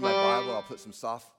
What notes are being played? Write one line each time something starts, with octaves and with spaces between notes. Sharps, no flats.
G3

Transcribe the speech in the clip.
my Bible, I'll put some soft